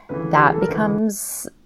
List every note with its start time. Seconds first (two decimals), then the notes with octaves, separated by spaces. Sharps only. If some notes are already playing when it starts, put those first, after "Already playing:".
0.09 D2 C#3 E3 B4
0.36 G4
0.45 G#4
0.53 A4
0.61 A#4
0.68 D2 C#3 E3 B4